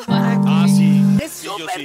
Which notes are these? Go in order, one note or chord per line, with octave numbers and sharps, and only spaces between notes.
D3 G3 A#3